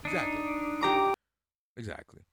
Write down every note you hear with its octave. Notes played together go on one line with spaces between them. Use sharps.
D4 D#4
G4 A#5 D6